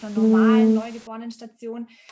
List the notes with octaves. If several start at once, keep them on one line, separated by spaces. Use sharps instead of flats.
A3